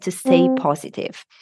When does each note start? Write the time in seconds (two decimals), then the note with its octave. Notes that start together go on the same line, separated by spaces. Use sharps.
0.26 C4